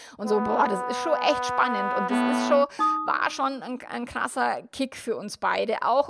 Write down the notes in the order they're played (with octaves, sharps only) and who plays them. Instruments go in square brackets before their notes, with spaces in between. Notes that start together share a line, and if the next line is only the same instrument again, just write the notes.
[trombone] B3
[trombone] A2 [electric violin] B3
[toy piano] D#4 D#6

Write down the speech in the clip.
Und so, boah, das ist schon echt spannend. Und das ist schon, war schon ein, ein krasser Kick für uns beide auch.